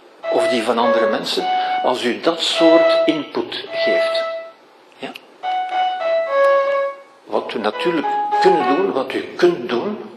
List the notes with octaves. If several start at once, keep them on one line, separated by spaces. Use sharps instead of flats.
E5
C#5
F#5
E5
E5
F#5
F#5
E5
C#5
B4
G#4
G#4
F#4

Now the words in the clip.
of die van andere mensen, als u dat soort input geeft. Ja? Wat u natuurlijk kunnen doen, wat u kunt doen,